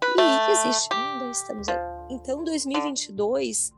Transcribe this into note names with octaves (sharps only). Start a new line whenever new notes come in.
B4
A3
G4
F3
D3